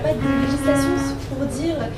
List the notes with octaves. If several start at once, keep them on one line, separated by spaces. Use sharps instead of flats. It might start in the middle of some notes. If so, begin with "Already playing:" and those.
C#4
C#4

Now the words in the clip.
a pas de législation pour dire